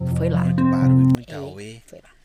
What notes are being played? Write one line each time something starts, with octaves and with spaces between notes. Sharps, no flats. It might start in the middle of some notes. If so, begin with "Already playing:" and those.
Already playing: F2 C3 F3
F2
F3
C4
C3